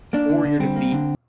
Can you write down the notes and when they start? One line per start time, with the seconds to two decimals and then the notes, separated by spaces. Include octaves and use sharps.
0.13 A#3 D4
0.29 D3
0.45 D3
0.60 G3 C4
0.76 A#3
0.92 D3